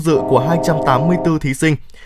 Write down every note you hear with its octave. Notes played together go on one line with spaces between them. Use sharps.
G#2 C3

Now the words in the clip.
dự của 284 thí sinh.